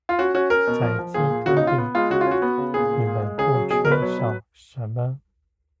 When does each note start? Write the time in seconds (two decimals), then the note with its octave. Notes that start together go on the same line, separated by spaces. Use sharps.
0.09 F4
0.18 C#4 F#4
0.35 C#4 F#4
0.50 C#4 A#4
0.67 B2
0.82 F3
0.99 F3
1.14 A#2 G#4
1.31 A#2
1.46 C#3 F#4
1.57 D#4
1.62 C#3
1.67 F4
1.78 B3
1.95 G#3 F4
2.10 C#3 F#4
2.21 F4
2.26 C#4
2.31 F#4
2.42 B3
2.58 C#3
2.74 A#2 G#4
2.91 A#2
3.06 A#2
3.22 G#3
3.38 C#3 G#4
3.54 F#3
3.70 B2 G#4
3.85 B2 A#4
3.92 B4
4.02 F#3
4.19 F#3